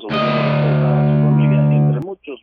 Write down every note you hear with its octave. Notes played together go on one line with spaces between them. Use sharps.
D2 D#5